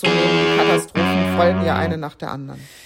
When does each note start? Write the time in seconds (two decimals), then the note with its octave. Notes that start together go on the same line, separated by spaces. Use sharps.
0.06 E3 G#4
0.97 F#2